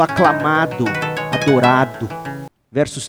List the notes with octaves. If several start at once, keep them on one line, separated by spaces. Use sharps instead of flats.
A2 C#4
E4
G#3 D#4
B2
B2
F#3
D#3 F#4
B4
D#3 A4
G#3 C#5
B2 D#5
G#5
B2 F#5
G#3 E5
A2
A2
E3
C#3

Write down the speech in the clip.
aclamado, adorado. Versos